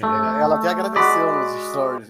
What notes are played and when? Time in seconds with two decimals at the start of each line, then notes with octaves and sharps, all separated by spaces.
0.03 A3
0.96 G#3 F#4 D5 B5